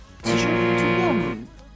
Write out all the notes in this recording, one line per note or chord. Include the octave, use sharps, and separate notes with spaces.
A#2 F3 F#3